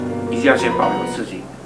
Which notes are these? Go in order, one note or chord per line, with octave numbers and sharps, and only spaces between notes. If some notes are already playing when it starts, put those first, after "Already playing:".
Already playing: B2
A#3
A#3
A#3
F3 A#5
B5
B3
F#5 A#5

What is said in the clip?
一定要先保有自己，